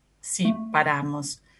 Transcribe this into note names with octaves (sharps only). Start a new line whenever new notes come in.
A3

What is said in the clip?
si paramos.